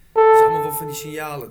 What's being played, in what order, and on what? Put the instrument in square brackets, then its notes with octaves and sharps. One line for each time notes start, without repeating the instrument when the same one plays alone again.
[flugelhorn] A4